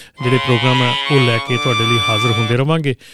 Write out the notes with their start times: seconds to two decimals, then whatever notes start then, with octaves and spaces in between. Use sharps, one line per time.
0.19 C#3 C6
0.63 B5
1.06 C#6
1.49 D3 D6